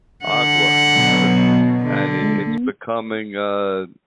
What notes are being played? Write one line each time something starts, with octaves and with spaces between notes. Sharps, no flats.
D3 F#5
B2 F#3
D3